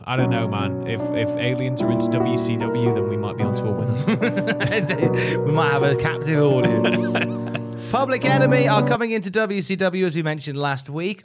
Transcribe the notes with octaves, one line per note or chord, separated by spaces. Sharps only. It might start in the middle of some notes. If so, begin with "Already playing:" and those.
B2 F#3 C#4
C#4
D4
A#2 G3 E4
E4
F#4
A#4
F#4
B2 G3 B3
D4
A#4
B2 F#3 B4
A#4
A#4
F#4
D4
A#2 F#3
C#3 G3 D4
C#4
B3